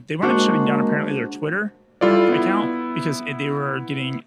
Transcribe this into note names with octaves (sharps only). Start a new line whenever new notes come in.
G#3 A#3 D4 F#4 C5
G3 E4 F4 A4 D5
B3 E4